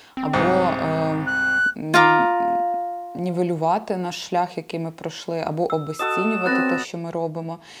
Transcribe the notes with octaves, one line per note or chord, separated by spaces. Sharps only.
C4
C2 G#2
F#6
F4 F5 A#5 D6
E6
F#4 A4 D#5 D#6 E6 E7
F#3 B3 C4 F#5 F#6 A6 A#6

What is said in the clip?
або е, нівелювати наш шлях, який ми пройшли, або обесцінювати те, що ми робимо.